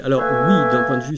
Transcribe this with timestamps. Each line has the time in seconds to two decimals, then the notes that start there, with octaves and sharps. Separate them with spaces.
0.17 A3 A#3 B4 E5 G#5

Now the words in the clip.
Alors oui, d'un point de vue